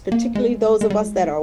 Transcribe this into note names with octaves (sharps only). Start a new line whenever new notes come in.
A#3
G#3
G#3
G3
G#3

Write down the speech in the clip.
particularly those of us that are